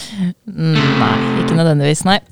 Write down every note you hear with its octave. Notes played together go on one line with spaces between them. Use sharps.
C3 A3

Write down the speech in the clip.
Nei, ikke nødvendigvis, nei.